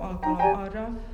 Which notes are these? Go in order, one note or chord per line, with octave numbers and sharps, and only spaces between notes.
D#4 G5 A#5
G4 D5 G5 G#5 A#5